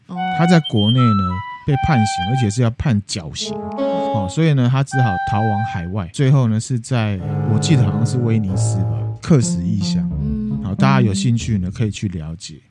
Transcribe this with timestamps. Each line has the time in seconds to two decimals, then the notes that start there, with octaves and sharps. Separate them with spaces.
0.15 F#5
0.64 G7
0.98 E6
1.30 B5
1.71 G5
3.41 G#3 A3
3.78 C#4
4.93 G5
7.19 G#2 D3
8.48 A1
9.43 F3
9.81 F3
10.11 D2
10.29 B1
10.51 C#3
10.79 G3
11.40 E1